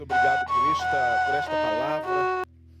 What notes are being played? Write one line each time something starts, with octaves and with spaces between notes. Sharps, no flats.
F#5
C#6
F#5
D#4
F#4